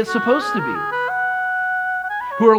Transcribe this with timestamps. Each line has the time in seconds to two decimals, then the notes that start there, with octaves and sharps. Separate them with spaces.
0.08 F#4
0.42 G#4
0.59 A#4
0.75 G#4
0.92 B4
1.09 F#5
2.04 F#5
2.10 G#5
2.21 B5
2.32 C#5